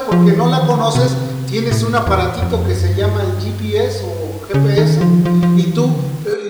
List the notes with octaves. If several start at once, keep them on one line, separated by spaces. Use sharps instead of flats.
F3
E3
D#3
D3
B2
C3
A2
E2
F2
F#2
G2
C#3
D#3
F3
F3
F3
E3
D#3
C#3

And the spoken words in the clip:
porque no la conoces, tienes un aparatito que se llama el GPS o GPS y tú eh,